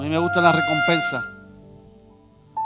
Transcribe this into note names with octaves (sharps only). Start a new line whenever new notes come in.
F5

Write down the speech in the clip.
mí me gusta la recompensa.